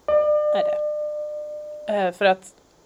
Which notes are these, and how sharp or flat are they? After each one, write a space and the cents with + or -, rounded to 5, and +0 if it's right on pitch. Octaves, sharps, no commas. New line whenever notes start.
D5 +35